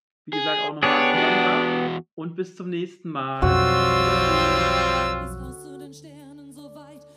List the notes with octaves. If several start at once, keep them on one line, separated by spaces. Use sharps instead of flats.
G#4
B3 D4 G4 G#4 C#5
E2 F#4
B1 F2 G3 C4 F4 F#4 C#5 E6